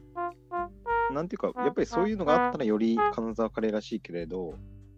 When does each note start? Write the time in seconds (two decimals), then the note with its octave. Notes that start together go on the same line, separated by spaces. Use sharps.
0.17 F4
0.52 F4
0.87 A#4
1.57 B3
1.92 A#3
2.28 B3
2.98 G#4